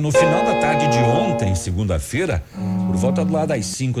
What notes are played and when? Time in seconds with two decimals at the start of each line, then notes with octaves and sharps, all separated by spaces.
0.14 A#2 G#4 C5
2.52 G#2 F#3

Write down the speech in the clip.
no final da tarde de ontem, segunda-feira, por volta do lado das 5